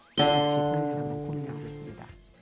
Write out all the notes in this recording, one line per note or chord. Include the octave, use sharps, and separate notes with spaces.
D3 C6